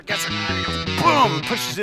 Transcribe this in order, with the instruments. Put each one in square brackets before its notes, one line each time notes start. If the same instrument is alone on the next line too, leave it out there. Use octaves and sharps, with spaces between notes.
[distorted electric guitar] E3
[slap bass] G#2 [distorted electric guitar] E3
[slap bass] F#2
E2
[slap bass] F#2 [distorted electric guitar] D#3
[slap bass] A#2
C#3
[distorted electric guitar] B2